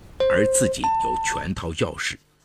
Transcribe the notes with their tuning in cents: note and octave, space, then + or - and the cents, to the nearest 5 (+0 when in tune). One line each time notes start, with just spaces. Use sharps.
C5 +10
A5 +25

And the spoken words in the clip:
而自己有全套钥匙，